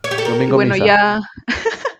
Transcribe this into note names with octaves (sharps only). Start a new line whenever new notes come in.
C#5
G4
A4
A#4